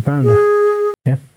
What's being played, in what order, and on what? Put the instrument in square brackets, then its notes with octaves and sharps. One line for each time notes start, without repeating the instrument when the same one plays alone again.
[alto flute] G#4